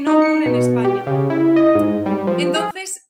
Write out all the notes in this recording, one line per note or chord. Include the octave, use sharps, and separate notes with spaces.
D#4
C#7
B2
G4
C#3
E4
D#5
G#2
G3
F3
G#4